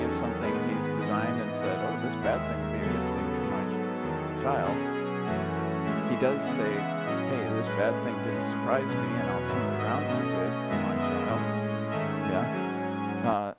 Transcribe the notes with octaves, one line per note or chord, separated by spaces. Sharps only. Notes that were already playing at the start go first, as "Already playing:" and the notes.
Already playing: E2 D#3 F#3 C#4 A4
G#2 D#3 G#3 B3 B4
G#2 E3 B3 D#5
A2 E3 B3 F#5
D#2 D#3 G#3 E5
D#2 C#3 F#3 B3 A4
G#2 F#3 B3
E2 D#3 F#3
B2 F#3 C#4 G#4
G#4
F#2 E3 A3 C#4 F#4
A2 E3 G#3 C#4 E5
E5
C#3 E3 G#3 B3 F#5
E5
A2 F#3 C#4 D#5
A2 G#3 C#4 B4
A2 G#3 C#4
E2 B2 F#3 C#4 B4
C#5
G#2 D#3 F#3 B3 E5
D#5
B2 A3 C#4 D#5
F#2 D#3 G#3 B3 E5
D#5
A2 G#3 C#4
G#2 D#3 A3 C#4 E5
G#5
G#2 F#3 C#4